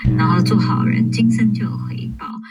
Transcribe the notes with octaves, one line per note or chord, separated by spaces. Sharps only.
B1 G#2